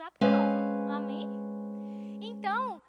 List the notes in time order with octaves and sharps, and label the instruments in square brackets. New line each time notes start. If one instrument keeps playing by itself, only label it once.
[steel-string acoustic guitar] G#3 C4 C#4 B4 F5